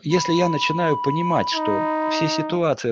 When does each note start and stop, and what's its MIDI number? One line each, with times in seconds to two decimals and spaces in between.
0.12 2.15 83
1.55 2.56 63